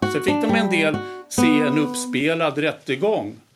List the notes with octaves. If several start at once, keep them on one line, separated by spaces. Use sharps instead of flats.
F#4
D4
G3
F#4
B3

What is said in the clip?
Sen fick de en del se en uppspelad rättegång.